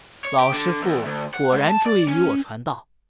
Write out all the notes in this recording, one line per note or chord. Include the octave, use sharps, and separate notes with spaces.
C#5
G4
D3
E2
D2
F#5
G#2
A5
D5
C#4